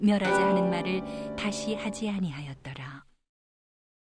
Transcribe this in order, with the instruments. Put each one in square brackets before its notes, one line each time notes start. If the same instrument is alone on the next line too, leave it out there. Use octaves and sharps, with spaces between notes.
[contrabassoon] D2 [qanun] G3 [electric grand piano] C#4 B4 D5 [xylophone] G5 F#6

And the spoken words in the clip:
멸하자 하는 말을 다시 하지 아니하였더라.